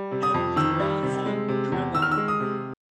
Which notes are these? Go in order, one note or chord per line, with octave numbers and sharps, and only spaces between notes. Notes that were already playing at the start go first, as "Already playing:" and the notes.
Already playing: G3
C3
D#6
F2
D#3 E6
G3
C3
G#3
C3
E2
D#3 E6
F6
E6
G#3
D#6
C3